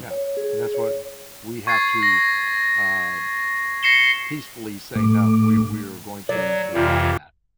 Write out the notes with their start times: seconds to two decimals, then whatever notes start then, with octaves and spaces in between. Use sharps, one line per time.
0.11 C#5
0.37 G#4
0.74 C#5
1.67 C#6 G#6 A6 C7
2.03 A#6
3.83 A#6 C7 C#7 E7 G7
4.95 A2 A3 D6
6.29 F#3 D5
6.74 F2 C3 E3 F4